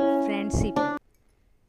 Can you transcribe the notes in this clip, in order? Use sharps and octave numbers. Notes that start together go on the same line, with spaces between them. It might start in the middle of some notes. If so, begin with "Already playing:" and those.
Already playing: C#4 E4
D4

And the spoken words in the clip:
फ्रेंडशिप